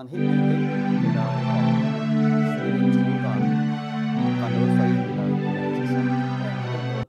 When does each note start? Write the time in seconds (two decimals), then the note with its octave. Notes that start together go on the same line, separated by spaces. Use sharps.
0.12 D3 G3 B3 G5
0.92 C3 E3 A3 A5
1.32 G5
1.73 D3 A3 E5
2.13 F#5
2.52 C3 G3 B3 G5
2.94 G5
3.33 D3 A3 F#5
3.73 F#5
4.13 B2 F#3 B3 G5
4.94 D3 G3 B3
5.34 A5
5.74 C3 G3 B3 G5
6.15 G5
6.54 B2 A3 F#5